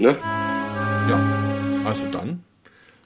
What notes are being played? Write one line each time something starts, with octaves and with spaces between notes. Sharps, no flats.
G#2 C#4 E4
G4